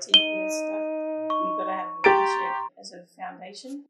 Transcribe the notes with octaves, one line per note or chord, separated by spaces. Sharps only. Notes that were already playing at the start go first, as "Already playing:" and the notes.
D#4 D#7 G7
C#6
G4 A#5 C6 A6 D7